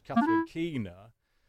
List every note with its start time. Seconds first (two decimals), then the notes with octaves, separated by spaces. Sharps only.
0.16 A#3
0.21 D4
0.26 E4